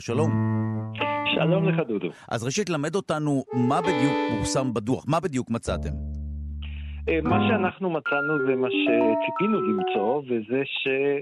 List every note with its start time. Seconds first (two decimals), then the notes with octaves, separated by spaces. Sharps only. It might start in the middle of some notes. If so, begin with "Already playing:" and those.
0.13 A2
0.99 D4
1.36 E3
3.49 G#4 A4
3.84 D4 B4
5.67 D2
7.25 G#2 G3 B3 F4
8.06 F6
8.39 G4
8.73 D4
8.86 E5
9.01 A#5
9.36 E6
9.55 F#4
9.78 F#5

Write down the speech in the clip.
שלום. שלום לך, דודו. אז ראשית, למד אותנו מה בדיוק פורסם בדוח, מה בדיוק מצאתם? אה, מה שאנחנו מצאנו זה מה שציפינו למצוא, וזה